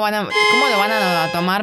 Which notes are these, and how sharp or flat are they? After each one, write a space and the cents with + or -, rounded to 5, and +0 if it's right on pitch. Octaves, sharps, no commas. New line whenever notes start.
G#4 +25 C6 -10
C5 -10 G#5 +0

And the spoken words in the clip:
van a, ¿Cómo lo van a tomar